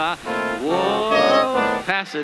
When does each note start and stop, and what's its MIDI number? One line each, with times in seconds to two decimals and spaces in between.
0.24 0.54 46
0.24 0.54 51
0.24 0.54 57
0.24 0.54 60
0.24 0.54 64
0.24 0.54 65
0.67 0.99 49
0.67 0.99 53
0.67 0.99 56
0.67 0.99 66
0.67 0.99 67
0.67 0.99 69
1.09 1.39 37
1.09 1.39 43
1.09 1.39 50
1.09 1.39 61
1.09 1.39 73
1.09 1.39 75
1.53 1.76 45
1.53 1.76 51
1.53 1.76 59
1.53 1.76 60
1.53 1.76 62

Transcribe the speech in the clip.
I, whoa, Pastor,